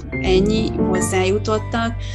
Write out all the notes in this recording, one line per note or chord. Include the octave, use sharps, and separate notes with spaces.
C3 C7
E3 G3
A#2
F3 A3 D4
A#6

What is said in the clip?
ennyi hozzájutottak,